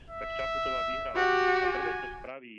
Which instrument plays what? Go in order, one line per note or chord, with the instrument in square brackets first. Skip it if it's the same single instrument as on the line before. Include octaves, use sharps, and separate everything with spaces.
[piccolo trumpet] E5
[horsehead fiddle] F#4 G4
[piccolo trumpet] G#5